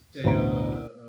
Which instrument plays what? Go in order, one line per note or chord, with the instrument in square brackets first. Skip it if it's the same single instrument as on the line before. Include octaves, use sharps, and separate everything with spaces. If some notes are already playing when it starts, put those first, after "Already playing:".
[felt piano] A1 D2 B2 C5 A#5 D7